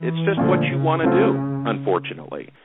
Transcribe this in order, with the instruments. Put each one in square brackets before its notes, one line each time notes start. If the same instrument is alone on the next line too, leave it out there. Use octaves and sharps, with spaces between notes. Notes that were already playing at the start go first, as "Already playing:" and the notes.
Already playing: [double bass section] E3
[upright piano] A#2 F3 A3 [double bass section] D3
[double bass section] C#3
[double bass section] C#3 [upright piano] F#3 A3 C4 F4 A4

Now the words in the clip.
It's just what you want to do, unfortunately.